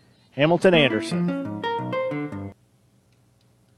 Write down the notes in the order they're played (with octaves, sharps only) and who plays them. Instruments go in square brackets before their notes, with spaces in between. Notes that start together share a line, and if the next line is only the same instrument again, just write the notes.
[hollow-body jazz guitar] A#3
E4
F3
C#4
G#2
A#4
B1
C5
D3
G2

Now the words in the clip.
Hamilton Anderson.